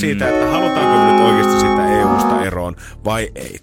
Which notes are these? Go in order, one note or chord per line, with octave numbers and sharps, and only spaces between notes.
D#4 F#4 A4 C#5 D#5
C4 C#6
G#3 F#4
F#3 A#3 B3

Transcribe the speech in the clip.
siitä, että halutaanko me nyt oikeasti sitä EU-sta eroon vai ei.